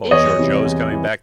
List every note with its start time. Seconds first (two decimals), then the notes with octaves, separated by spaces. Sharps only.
0.11 E2 C#5 D#5
0.38 C3 E3
0.65 E2
0.92 E3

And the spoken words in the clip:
Well, is, Georgiou's coming back.